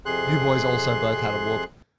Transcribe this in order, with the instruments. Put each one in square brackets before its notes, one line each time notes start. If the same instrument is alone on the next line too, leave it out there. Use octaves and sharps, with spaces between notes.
[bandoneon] F2 C3 G#4 C6 F#6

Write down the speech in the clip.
You boys also both had a Whoop.